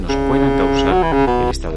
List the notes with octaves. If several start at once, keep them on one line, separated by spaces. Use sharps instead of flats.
C#3
F#3
E3
C#3
B2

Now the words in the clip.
nos puedan causar el estado